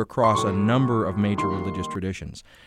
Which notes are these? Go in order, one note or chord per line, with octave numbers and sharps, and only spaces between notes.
C6
A2 F#3 A3 C#6
D#3 G3 A#3 C6